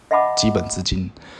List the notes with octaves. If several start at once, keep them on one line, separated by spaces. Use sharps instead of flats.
D#5 E5 F#5 A5 B5 D6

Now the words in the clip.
基本资金，